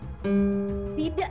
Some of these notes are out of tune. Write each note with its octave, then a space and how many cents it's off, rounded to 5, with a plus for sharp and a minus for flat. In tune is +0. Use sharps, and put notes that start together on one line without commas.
G3 +30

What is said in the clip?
Tidak